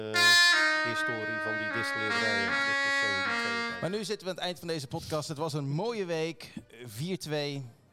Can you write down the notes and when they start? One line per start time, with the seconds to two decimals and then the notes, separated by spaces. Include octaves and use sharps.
0.15 F4
0.53 D#4
0.93 D#4
1.71 C#4
2.09 A#3
2.49 C#4
3.26 A#3